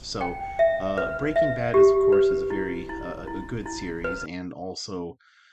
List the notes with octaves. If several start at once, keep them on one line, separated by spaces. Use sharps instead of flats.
G5
E5
B4
E5
G4
B4
E4
E4
E4
E4
B4